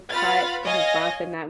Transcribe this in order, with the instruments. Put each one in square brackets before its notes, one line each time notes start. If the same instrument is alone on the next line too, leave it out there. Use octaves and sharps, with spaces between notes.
[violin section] F4 B4 F#5 B5 F6 A6
C#5 D#5 F5 G#5 A#6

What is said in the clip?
cut and buff in that